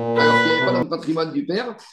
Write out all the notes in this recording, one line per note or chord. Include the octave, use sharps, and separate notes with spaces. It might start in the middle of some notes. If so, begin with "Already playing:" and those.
Already playing: A#2
B4
C3
B2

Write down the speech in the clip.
alors qu'il n'y avait pas dans le patrimoine du père,